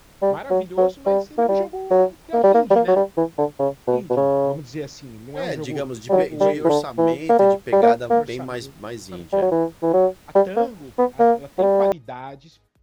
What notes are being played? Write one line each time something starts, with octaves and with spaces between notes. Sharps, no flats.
G3
F#3
F#3
G3
A#3
G3
F#3
A#3
G3
A#3
G3
A#3
F#3
G3
E3
D3
C#3
B2
B2
C#3
G3
F#3
G3
E3
D3
E3
A#3
G3
G3
A#3
A#3
G3
F#3
E3
E3
F#3
G3
A#3
B3
A#3
F#3
G3